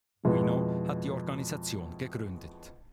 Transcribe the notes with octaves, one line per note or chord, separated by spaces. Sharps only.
F2 B2 G#3 B3 E4